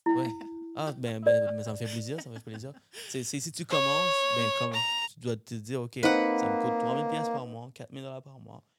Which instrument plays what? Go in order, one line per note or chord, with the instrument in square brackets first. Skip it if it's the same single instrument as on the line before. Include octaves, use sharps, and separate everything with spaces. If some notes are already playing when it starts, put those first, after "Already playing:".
[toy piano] E4
D5
[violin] C#5
A#5
[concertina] A#3 [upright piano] C4 D#4 [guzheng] B4 F#5